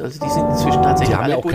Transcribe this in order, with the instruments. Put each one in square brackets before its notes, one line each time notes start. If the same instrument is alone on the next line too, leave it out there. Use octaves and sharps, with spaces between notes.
[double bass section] F#1 E2 D3 G3 A#3 [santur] D4
[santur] F#4